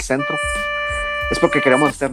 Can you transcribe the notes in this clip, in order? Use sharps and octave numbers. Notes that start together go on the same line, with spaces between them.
D5
D5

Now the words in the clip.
centro es porque queremos hacer